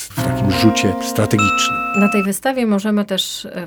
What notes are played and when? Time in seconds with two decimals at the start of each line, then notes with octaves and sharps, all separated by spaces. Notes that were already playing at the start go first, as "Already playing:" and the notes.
0.17 B1 C3
0.52 A#3 C4
1.39 E6 E7
1.94 E7